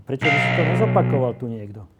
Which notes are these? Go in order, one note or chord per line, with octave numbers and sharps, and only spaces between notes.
B1 F5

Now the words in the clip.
prečo by si to nezopakoval tu niekto?